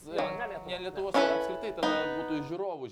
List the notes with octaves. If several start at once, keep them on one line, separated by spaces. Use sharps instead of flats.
F#3
C#4 D4 E4 A4 B4
B3 D#4